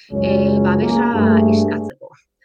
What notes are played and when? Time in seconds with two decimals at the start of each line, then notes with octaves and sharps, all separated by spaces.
0.11 C#2 F#2 G#3 C#4
0.83 A#3 G#4
1.13 G2 A3 G#4